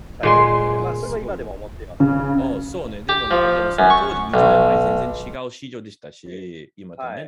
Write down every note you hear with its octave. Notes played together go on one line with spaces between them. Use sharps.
A#2 G#3 C6
C#3
G4
F3
F#2
C#6
B1